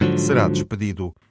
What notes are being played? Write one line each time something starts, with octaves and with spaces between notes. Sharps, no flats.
G#2 D3 F3 F#3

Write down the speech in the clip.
será despedido.